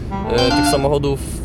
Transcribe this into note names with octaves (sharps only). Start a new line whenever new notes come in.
G3
A3
C4 G5
D4 F5
F5